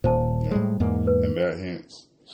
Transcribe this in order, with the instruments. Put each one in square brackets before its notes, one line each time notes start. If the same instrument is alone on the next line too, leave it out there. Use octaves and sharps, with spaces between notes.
[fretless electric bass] D#1 A#2 [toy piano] C5 A5
[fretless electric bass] A2 G3 G#3
E2 G#2 A#3
[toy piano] B4